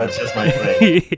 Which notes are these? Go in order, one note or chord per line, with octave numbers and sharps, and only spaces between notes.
C5
C#5
F5
C5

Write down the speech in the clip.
That's just my brain.